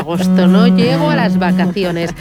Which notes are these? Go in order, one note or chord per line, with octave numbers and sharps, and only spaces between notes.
F#3
E3
F#3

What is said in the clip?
agosto, no llego a las vacaciones.